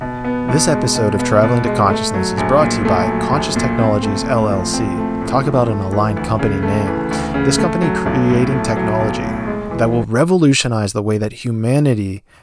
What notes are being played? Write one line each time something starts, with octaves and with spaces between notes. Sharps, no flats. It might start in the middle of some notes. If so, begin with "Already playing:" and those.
B2
B3
B2
G#3
B2
B3
B2
G#3
A3
F#3
A#1
A#2
A3
F#3
A#1
A#2
C4
A3
A2
F3
C4
A3
A2
F3
A3
E3
D2
C#3
A3
E3
D2
C#3
A3
F#3
B1
A2
A3
F#3
B1
A2
G#3
E3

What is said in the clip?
This episode of Traveling to Consciousness is brought to you by Conscious Technologies LLC. Talk about an aligned company name. This company creating technology that will revolutionize the way that humanity